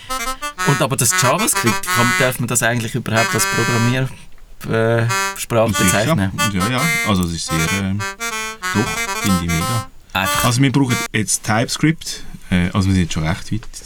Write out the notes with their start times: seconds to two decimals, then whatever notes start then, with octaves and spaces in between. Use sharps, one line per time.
0.10 C4
0.19 A#3
0.26 C4
0.42 D4
0.59 F#3
1.11 F#3
1.23 G3
1.39 A3
1.55 G3
1.66 A3
1.71 G3
1.87 F#3
3.16 G3
3.28 F#3
3.38 G3
5.09 G3
5.74 D4
6.39 D4
6.60 C4
6.77 C4
6.81 A#3
7.49 C4
7.58 A#3
7.67 A3
8.00 G3
8.21 A#3
8.31 A3
8.63 F#3
8.74 G3
8.86 A3
8.96 A#3
9.07 G3
9.15 A3
9.21 A#3
9.28 C4
9.49 A#3
9.60 C4
10.25 D4
10.90 A#3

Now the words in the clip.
Und aber das JavaScript, kann, darf man das eigentlich überhaupt als Programmiersprache äh, bezeichnen? Ja, ja. Also es ist sehr, äh, doch, finde ich mega. Einfach. Also wir brauchen jetzt TypeScript, äh, also wir sind jetzt schon recht weit